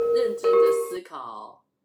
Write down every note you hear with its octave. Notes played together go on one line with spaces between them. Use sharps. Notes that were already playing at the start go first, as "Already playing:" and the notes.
Already playing: A#4
A#4
G4